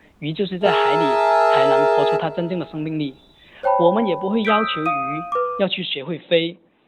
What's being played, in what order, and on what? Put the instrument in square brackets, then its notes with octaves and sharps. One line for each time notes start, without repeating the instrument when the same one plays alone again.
[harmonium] G#4 A#4 E5 A5
[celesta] C5 C#5 G5 A5 B5
D#6 E6 G6 B6 D7
F5 D#6 D#7
B4 D6